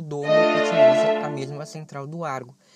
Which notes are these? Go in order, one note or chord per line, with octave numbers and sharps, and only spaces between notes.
A3 D4 F4 A4 D#5
E5